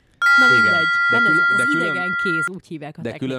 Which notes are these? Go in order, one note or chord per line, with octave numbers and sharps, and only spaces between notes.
F6 B6